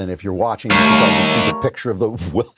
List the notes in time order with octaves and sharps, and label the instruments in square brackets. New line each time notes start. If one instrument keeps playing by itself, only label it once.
[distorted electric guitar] D#2 [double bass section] G3 A3 [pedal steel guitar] A#4 C#5 F5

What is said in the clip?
And if you're watching, you can probably see the picture of the